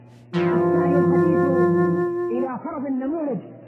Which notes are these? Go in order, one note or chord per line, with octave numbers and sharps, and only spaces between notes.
G2 E3 F3 F4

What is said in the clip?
السعي الحثيث إلى فرض النموذج